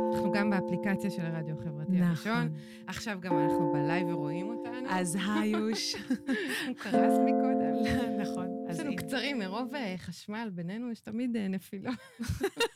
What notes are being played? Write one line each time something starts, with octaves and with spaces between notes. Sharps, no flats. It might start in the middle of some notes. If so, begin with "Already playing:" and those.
Already playing: A3 F4 C5 A5
D4 F4 C5 A5
A3 C4 A4 C5 F5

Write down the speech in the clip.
אנחנו גם באפליקציה של הרדיו החברתי נכון. הראשון. עכשיו גם אנחנו בלייב ורואים אותנו. אז היוש. הוא קרס מקודם. נכון, יש אז לנו קצרים, מרוב אה, חשמל בינינו יש תמיד אה, נפילות.